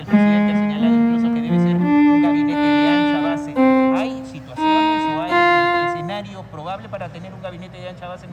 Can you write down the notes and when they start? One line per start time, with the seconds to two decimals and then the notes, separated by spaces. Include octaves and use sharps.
0.09 G#3
0.78 A#3
1.47 F3
1.82 D4
2.51 D4
3.55 C4
4.58 D#4
5.28 F4